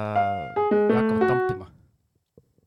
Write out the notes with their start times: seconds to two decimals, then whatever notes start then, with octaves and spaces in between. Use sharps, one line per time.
0.15 F5
0.56 G#4
0.71 G#3
0.89 A3
1.21 F#4